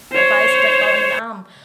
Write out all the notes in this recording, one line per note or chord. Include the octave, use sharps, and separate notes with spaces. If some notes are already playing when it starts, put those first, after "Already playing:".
C5 C#5